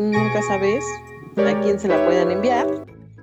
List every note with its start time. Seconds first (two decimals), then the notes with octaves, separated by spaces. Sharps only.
0.12 B2 G#4 G#5 C#6 A#6 D7
1.37 G#3 G4 A#4 C#5 D5
1.89 D#4 G4 B4 C#5 E5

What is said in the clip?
nunca sabes a quién se la puedan enviar